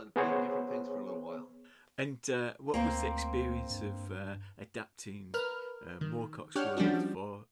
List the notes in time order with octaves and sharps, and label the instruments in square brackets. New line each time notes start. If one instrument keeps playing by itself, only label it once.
[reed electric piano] B3 G#4 C5 C#5
[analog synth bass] D2 [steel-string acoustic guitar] A#3 C4 C5
[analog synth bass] G2
[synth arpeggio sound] A#4 B4 F6
D#3
D4 G4 C#5 F#5 G5 F6
F3 G3 C#4 D4 F#4